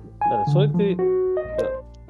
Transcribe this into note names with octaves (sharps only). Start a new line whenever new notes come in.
G#5
D3
F3
F#4
D#5
C5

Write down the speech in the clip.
だからそれって、いや、